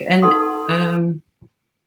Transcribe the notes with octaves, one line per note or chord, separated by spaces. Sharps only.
D#4 A4 B4 F#5 C6 D#6